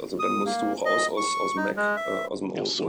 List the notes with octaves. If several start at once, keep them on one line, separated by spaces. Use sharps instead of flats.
D#6
A#3
D#5
C#6
D#4
G#3
E5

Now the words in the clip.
Also dann musst du raus aus, aus dem Mac, äh, aus dem so.